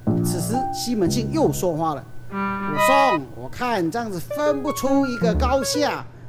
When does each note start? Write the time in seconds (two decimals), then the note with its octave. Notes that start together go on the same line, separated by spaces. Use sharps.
0.07 A#1
0.53 G5
1.06 C#2
2.32 G3
2.75 D#5 B5
4.30 D5
4.46 G#4
4.67 C#6
4.87 C#4
5.03 F6
5.21 F3
5.34 D2
5.49 F6
5.62 C#5
5.74 B4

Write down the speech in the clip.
此时西门庆又说话了：“武松，我看这样子分不出一个高下，